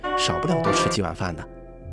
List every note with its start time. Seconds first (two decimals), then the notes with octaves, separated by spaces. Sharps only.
0.04 D4 F#4
0.49 E3
0.64 D#3 F3 G4 B4